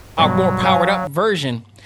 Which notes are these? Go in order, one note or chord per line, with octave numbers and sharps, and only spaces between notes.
G2 B2 F#3
C#5 F5 G#5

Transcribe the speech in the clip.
a more powered up version,